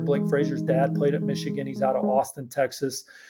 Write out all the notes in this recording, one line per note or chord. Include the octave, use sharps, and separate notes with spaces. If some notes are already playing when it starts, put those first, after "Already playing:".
Already playing: E3
G#3
D#4
E3
G#3
G#3
G#3
G#3
G#3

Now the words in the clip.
Blake Frazier's dad played at Michigan. He's out of Austin, Texas.